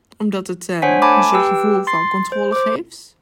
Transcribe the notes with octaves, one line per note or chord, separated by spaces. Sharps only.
D4 C5 C#5 F#5 G#5 B6
A3 G#5 A5 B5 D6
G4 B4 G5 E6
C6 A6 C7
C5
C5 D6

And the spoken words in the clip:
omdat het um, een soort gevoel van controle geeft.